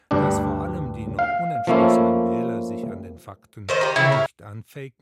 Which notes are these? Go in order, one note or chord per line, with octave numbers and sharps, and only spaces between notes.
D2 G2 G3 D4
F5
F3 A3 A#3 C#4 E4
D#3 C5 D#5
D#4 G4
C#3 E4
A#4